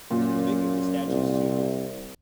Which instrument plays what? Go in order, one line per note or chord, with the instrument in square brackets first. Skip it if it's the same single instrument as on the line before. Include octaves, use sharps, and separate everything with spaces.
[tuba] F#2 [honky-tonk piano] A#2
[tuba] C2